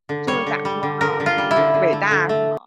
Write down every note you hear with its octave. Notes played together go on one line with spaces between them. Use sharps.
D3
G3 C#5
D3
G3
D3
D3 A#4
D3
F4
G3
E4
D3
D3
A3
D3
A3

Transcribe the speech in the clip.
就是咋说呢，就是伟大是吗？